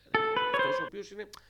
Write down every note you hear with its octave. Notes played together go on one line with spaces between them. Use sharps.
A4
B4
C#5
C5